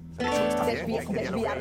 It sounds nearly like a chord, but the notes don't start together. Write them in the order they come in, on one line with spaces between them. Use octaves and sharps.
B3 A4 C#5 D4 A3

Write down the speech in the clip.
Sea, que eso está bien. Desviar, que- que dialogar.